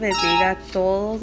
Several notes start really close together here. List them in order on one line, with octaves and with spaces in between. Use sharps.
A#5 E6 G#5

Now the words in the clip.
bendiga a todos